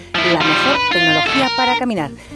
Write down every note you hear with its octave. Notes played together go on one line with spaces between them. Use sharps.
F3 E4
F3 G3
B4
F4
D#2 A4
A#4